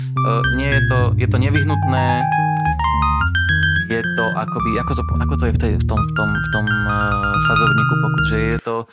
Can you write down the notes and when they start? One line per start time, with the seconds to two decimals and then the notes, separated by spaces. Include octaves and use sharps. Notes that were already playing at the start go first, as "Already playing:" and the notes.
Already playing: C3
0.16 C3 D6
0.44 C2 G6
0.72 A#2 G#6
1.00 G2
1.28 G2
1.55 D#3 G6
1.70 G#5
1.83 D#3 G5
1.97 A#5
2.09 D#3 G#5
2.21 G5
2.32 G#5
2.38 D#3
2.65 D2 G#5
2.79 A#5
2.84 C6
2.93 D2
3.02 D#6
3.20 F2 F6
3.35 G6
3.49 D#3 G#6
3.63 G6
3.76 F3 G#6
3.91 G#6
4.04 F3 G6
4.18 G6
4.31 D#3
4.48 D#6
4.59 C2 D6
4.88 D#2
5.15 D#2
5.42 A#1
5.70 A#2
5.97 D#3 D#6
6.16 F6
6.26 A#1
6.35 G6
6.53 A#2 G6
6.67 G6
6.71 F6
6.81 C2
6.89 D#6
7.01 F6
7.09 A#1 D#6
7.23 F6
7.34 D#3 D#6
7.45 F6
7.56 D#6
7.64 C3 F6
7.78 D#6
7.91 D#3
8.18 C2 F6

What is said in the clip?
e, nie je to, je to nevyhnutné je to akoby, ako to, ako to je v, tej, v tom, v tom, v tom uh, sazovníku pokud, že je to